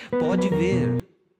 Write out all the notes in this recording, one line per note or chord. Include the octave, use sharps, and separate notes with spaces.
B3 B4
A#4
F#3
B4
E2 A#4
B2